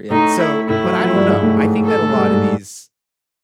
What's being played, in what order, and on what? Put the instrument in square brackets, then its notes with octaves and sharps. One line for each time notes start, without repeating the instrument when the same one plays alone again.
[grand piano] A2 A3 [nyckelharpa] D#4
[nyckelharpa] E4
[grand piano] A2 A3 [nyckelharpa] E4
[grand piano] F#3
F3
G2 G3
G#2 G#3
A2 A3
G#2 G#3
[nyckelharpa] A4
[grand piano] A3
G#3
G2 G3
G#2 G#3